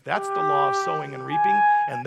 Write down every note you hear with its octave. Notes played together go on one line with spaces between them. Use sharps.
G4
G#5